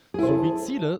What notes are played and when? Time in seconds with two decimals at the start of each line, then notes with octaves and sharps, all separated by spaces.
0.14 G#4
0.18 E4
0.23 C5
0.27 A4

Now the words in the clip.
sowie Ziele.